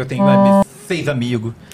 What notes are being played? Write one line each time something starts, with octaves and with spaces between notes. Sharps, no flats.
G3